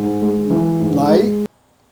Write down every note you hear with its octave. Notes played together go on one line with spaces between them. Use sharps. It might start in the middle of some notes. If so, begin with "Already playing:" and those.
Already playing: G#2
G#3
E3
G#2
G#3